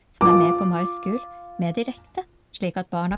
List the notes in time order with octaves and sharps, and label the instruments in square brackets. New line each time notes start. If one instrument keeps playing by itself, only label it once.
[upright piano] F4 D6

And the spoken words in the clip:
som er med på My School, med direkte, slik at barna